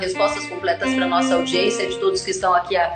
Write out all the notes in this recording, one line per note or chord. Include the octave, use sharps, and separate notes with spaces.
D4
C4
C4
A#3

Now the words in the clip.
Respostas completas para nossa audiência, de todos que estão aqui